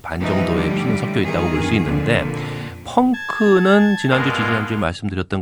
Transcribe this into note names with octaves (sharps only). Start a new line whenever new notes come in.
B2 E3 F3 G3 D#4
A2 D3 G3
E2 D#3 G#4
F2 A#2 D3
A5 G#6
G2 B2 G#3 A#3 F4 A#4